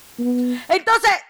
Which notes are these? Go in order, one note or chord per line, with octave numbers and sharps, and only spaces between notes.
B3